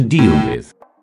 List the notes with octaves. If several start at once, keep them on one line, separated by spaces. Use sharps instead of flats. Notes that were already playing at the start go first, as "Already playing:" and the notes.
A2